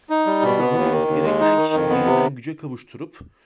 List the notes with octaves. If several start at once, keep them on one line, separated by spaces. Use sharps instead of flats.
D#4
G3
B2
B3
D#2
D#3
D#2
G#3
D#4
D#3
F2
B3
C3